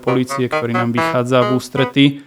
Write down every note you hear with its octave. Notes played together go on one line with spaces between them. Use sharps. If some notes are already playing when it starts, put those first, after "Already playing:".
B2
C#3
D#3
F#3
E3
G#3
B3